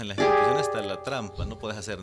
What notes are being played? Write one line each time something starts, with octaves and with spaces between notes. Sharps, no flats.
G4 G#4 D5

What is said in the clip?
en las instituciones está la trampa, no puedes hacer